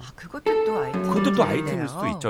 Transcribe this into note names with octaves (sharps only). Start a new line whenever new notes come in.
A4
F#2
G3
D#3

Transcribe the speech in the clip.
아, 그것도 또 아이템. 그것도 또 아이템일 수도 있죠.